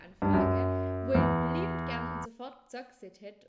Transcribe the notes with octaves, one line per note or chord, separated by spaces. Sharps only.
G2
F#2
E2